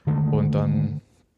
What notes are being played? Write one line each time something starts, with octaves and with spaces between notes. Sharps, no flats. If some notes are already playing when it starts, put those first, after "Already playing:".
D3 D#3 G#3 A3